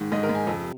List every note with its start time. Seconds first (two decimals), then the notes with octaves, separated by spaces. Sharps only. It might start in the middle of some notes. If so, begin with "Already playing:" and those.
Already playing: G#2 D#3
0.12 G#2 D#5
0.23 A#4
0.29 G#2
0.35 G#5
0.47 F2